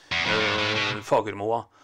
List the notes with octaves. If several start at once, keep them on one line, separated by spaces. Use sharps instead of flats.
E2
F2
G2
A2
B2